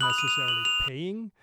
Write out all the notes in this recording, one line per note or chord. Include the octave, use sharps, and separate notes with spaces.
B5 D#6 F#6 F#7
F7
D#7
F7
F#7
F7